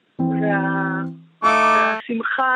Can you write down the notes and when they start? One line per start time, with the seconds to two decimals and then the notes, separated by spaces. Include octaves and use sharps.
0.19 E3 C4
1.44 A3 D#4 F5 D6 E6